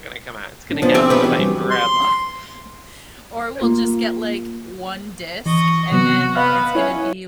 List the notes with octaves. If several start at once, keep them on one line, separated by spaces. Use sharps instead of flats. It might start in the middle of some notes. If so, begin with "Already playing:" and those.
F3 C#4 D4
F3 B3 C5
C4 G4 E5
B3 F#4 G#4 B4
E3 G4
F3 G3 C4
C6
A#3 F4
E3 D#5 C#6
C3 F#3 B3 F#4
B3 B4 D#5 F5 F6
C#4 E4 C#5 E5